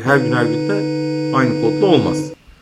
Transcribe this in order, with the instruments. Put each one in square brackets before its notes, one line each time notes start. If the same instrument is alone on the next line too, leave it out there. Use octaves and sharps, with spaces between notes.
[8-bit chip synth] D3 D#4 B4